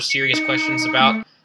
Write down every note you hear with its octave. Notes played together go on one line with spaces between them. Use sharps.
C#7
D#4
A3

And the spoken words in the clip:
serious questions about